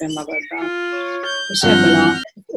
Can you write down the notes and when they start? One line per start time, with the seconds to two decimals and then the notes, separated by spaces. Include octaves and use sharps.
0.59 F4
0.93 C#5
1.25 G6
1.63 G#1 G2 F3 F#5 F6 G6 A#6